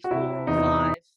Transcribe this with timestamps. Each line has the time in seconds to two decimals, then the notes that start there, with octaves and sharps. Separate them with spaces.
0.04 F#4
0.11 C3 E4
0.47 E2 D#4
0.57 E4
0.66 D#4